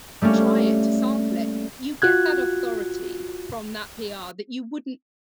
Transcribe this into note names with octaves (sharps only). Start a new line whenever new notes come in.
G3 A3 A#3 C#4
F4 F#4 F#6 G#6